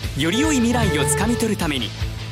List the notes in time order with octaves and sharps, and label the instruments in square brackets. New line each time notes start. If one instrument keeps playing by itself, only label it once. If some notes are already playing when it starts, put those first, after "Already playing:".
[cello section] A4
E2 D3 A4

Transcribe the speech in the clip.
より良い未来をつかみ取るために